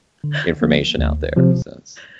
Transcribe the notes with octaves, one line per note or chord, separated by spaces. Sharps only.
D3
F3 A#3
D2
C3 F3